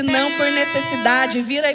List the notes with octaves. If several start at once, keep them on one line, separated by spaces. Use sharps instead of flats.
D#4
E4